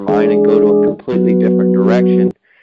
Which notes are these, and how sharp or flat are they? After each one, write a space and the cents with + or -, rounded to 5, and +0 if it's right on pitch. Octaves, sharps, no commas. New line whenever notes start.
E3 +0 G#3 +0 D4 +0
F#3 +0 B3 +0